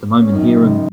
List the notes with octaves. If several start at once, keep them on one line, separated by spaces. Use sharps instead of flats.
C#4
F#2 D#3 D#4
C#3 G#3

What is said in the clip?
the moment here in